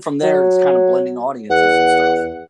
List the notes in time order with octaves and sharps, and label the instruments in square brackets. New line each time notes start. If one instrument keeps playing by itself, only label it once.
[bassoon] F#3
[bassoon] E2 [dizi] F#5